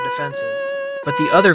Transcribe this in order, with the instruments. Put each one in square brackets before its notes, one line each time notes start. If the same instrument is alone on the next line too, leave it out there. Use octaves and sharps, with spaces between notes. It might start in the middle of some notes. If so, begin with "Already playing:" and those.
Already playing: [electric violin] B4
C#5
B4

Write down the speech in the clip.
defenses. But the other